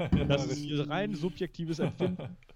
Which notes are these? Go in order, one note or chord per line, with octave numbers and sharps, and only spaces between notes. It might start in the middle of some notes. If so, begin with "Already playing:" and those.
D3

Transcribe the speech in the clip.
ja, das ist hier rein subjektives Empfinden